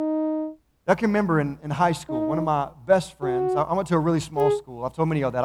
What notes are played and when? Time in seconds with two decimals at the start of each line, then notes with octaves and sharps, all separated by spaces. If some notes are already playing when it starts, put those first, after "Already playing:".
Already playing: D#4
2.09 D#4
3.23 F#4
4.37 G#4